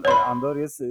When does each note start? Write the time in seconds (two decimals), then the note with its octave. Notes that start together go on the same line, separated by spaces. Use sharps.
0.05 C#5
0.08 C6
0.11 B5